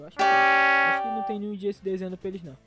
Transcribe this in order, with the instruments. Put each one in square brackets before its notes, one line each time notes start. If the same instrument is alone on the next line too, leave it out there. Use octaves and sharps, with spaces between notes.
[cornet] C#4 [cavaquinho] G4 D5